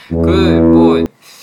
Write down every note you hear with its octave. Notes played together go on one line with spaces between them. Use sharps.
E2